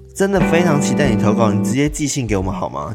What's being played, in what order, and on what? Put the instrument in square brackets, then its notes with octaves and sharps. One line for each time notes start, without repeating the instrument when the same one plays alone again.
[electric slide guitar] A2 G3 D4 F#4 B4 G5